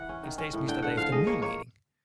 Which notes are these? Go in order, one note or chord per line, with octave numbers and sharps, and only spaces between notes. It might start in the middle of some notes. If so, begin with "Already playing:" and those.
Already playing: E3 F#5
C#4
D#3
C#4
A2
D3 G5
D3 F#5
F3 F5
G#3 D#5
A#3 C#5
A#3 C#5